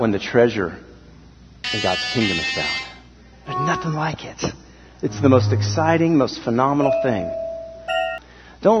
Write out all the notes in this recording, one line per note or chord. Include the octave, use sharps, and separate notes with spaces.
B3
C4
F#4
G#2
D#5 E5
E5 F#5 F6 A#6 E7 F7